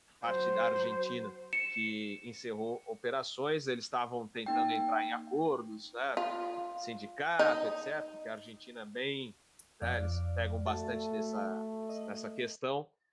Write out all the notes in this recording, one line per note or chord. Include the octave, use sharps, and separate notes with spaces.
F#3 C5
C#7 E7
A#3 D#4 G5
F4
D#4
F2 D5 F5
A3 F#4 A5
D#5